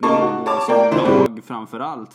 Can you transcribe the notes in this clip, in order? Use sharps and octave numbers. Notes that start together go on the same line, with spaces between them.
C#3 A#3 D#4 A5 C#6
F#4
C#5 A5 D6
A#3 A#4 D5 G5
D2 E3 C5 E5
A2 C3 E3 G3 G#3